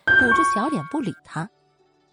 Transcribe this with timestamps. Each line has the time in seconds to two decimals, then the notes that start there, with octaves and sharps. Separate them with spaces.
0.07 G6
0.19 G6
0.31 C#6